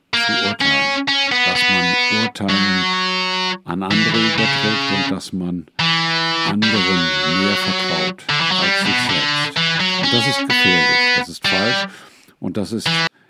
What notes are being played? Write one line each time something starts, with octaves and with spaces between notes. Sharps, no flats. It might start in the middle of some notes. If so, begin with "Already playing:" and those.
A#3
C#4
C#4
B3
B3
F#3
E3
E3
C#3
E3
G3
F#3
D3
E3
F#3
G3
B2
D3
E3
F#3
C#4
B3
G3
E3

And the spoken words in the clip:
zu urteilen, dass man Urteilen an andere überträgt und dass man anderen mehr vertraut als sich selbst. Und das ist gefährlich, das ist falsch und das ist